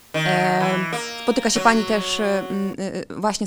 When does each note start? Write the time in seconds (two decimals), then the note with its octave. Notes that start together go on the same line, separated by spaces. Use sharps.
0.14 D#3
0.60 E3
0.93 A#3
1.56 F#3